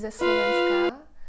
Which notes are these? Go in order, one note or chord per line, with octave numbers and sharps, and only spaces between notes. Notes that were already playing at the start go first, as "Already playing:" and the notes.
F4 B4 F5